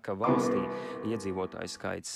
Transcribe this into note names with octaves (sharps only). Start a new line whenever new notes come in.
C2 B3 C6 D6